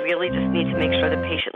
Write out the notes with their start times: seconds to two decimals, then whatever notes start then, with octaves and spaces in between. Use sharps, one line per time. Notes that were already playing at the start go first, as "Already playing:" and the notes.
Already playing: C5
0.26 C2 C3
0.73 F2 F3 C5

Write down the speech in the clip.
really just need to make sure the patient